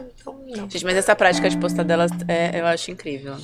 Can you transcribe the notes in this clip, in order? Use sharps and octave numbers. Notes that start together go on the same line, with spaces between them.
B4 C#5 D5
F3 D4 E5 G5